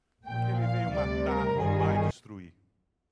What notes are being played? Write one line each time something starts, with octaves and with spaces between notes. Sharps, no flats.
A#1 A#2 F3 G5
F5
D2 C3 G3 D5
A#4
G1 G2 D#3 G3 G#4